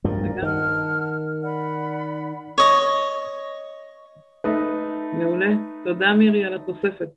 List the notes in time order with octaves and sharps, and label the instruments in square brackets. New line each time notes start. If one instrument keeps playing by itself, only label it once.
[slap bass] G2 F3 [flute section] A#4 D5
[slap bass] D#3 [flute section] F#5 A5 F6
[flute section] D5 F#5 B5
[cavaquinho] C#5 D#5
[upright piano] A3 D#4 B4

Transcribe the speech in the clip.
לגמרי. מעולה. תודה מירי על התוספת.